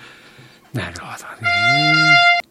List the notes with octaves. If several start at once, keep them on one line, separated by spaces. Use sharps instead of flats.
F5
F5